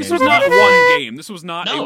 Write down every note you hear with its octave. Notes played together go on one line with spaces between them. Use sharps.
F4
C5
F5
C#5
B4